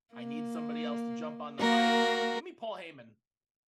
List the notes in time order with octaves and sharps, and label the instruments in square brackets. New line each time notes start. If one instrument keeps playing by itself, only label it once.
[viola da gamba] A#3
[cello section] A#3 [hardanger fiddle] F#4 A#4 [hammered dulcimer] F5 A#5